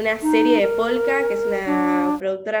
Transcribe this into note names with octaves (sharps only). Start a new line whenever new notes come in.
D#4
A#4
D4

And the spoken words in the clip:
una serie de Polka, que es una productora